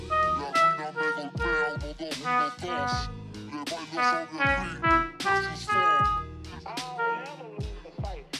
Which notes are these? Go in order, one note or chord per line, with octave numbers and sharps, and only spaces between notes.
D#5
E5
A#4
A#4
B3
B3
B3
C#4
E4
G4
G#4
A#4